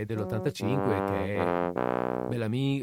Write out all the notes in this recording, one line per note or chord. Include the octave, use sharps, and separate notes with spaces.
F#3
G2
F2
B1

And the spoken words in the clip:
è dell'85 che è Bellamy